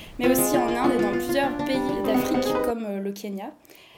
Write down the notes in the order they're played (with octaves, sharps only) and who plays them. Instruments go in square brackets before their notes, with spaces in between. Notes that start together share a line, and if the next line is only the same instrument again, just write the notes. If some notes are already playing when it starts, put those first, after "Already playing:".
[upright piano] C4 [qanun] F4
[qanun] G#3
F4
F4
[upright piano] B3 [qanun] F4
[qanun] F4
F4
F4
D4
D4
G3
G3
[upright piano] C4 [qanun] D#4
[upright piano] B3
[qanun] G#3 [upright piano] C4
[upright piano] B3 [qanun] C4
[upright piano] G#4
[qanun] D#4
[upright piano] B4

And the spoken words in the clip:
mais aussi en Inde et dans plusieurs pays d'Afrique comme le Kenya.